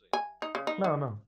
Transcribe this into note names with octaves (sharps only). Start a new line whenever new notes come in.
G#5
D#4
C#3
D#4
D#3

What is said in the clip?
velho. Não, não.